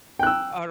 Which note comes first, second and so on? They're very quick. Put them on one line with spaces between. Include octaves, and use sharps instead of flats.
G5 F#6 E6